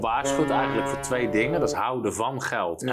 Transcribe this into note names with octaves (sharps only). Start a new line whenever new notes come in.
C#3
D3